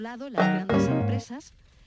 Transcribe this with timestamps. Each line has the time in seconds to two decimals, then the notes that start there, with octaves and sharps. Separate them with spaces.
0.38 D#3 F#3 A#5
0.69 D2 G#2 G3 A#3 C#4
0.88 C3 D#4
1.00 G#2